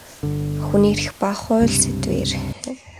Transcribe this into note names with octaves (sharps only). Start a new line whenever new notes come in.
G1 D3
C#2 G2 C3